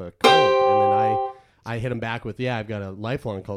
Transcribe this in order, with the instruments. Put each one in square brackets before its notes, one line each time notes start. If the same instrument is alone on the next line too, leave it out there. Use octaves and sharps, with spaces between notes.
[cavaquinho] G4 C5 G5 D6